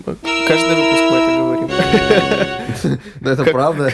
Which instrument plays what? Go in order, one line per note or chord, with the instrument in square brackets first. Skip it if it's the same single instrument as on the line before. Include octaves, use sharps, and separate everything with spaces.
[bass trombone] E4 [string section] A#4 E6
[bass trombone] C#2 [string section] F#4 C#5 F#5